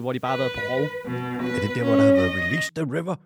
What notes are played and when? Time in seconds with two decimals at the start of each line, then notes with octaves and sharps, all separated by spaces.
0.26 B4
1.06 B2
1.43 B4
1.83 C#4
2.18 D#5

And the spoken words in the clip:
hvor de bare har været på rov. Er det der, hvor der har været Release the River?